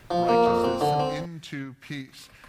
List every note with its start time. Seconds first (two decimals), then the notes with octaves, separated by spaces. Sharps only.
0.11 F3
0.29 A#3
0.46 F2
0.64 C4
0.81 D3
1.00 C4